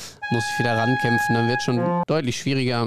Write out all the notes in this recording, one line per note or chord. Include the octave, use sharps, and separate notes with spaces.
G#5
F3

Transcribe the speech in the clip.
muss sich wieder rankämpfen. Dann wird es schon deutlich schwieriger.